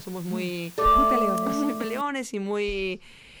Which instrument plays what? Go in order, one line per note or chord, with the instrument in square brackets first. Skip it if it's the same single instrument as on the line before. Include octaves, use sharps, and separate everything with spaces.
[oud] A3 [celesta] D5 D6